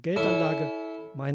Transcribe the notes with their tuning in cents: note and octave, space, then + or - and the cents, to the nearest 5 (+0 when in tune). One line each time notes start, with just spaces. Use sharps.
C#4 +30 E4 -15 A4 -15